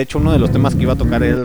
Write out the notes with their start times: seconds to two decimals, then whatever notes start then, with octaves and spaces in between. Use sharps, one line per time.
0.18 B1 E2 G2
0.43 A2 D3 F3 B3
0.73 E2 G#2 C#3
0.88 A#1
1.01 A#1 A#2 D#3
1.16 D#2 D3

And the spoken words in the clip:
hecho, uno de los temas que iba a tocar era el